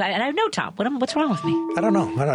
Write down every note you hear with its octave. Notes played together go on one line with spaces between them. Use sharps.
E5
D6
E4
G#4
E4